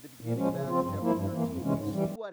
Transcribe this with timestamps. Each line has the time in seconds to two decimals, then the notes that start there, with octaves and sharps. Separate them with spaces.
0.21 A#2
0.36 F3 G#3 C#4
0.51 C#3
0.67 F3 C4 F4
0.83 G2
0.99 F3 A#3 E4
1.14 G2
1.30 E3 A#3
1.45 F2
1.61 C3 E3 G#3 C#4
1.76 G#2
1.92 E3 G3